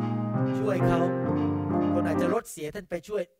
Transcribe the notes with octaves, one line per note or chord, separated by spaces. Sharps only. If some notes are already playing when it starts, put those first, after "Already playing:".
Already playing: A#2 G#3 D#4
C3 G3 C4
C3 F3 C4 F4 A#4
G2 D3 F3 A#3
G2 F3 G#3 D4 F4
G3 C4 D#4 G4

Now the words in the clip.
ช่วยเขาคนอาจจะรถเสียท่านไปช่วย